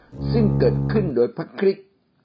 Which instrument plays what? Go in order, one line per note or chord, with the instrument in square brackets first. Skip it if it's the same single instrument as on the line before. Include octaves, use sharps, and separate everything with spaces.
[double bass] C#2